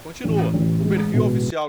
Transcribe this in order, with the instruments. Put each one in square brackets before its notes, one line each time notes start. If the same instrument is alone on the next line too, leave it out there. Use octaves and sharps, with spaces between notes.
[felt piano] A1
A1
G#3
B2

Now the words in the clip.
continua. O perfil oficial